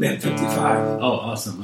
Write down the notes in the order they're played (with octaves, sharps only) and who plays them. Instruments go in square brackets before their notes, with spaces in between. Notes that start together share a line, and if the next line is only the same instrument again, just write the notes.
[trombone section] A2 [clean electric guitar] D3